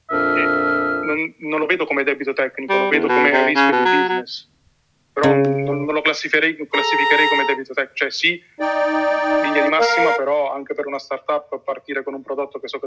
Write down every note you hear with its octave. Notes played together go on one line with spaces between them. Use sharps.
F2 A#2 D4 E5 D#6 F6
G3
E2
B2
C3
C#3
B2
F#3
F#3
C#3
G#4 A4 A#5
D#4 D5 G5
A#4 F5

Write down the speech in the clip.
e non, non lo vedo come debito tecnico, lo vedo come rischio di business. Però non, non lo classificherei, classificherei come debito tecnico, cioè sì, linea di massima, però anche per una startup partire con un prodotto che so che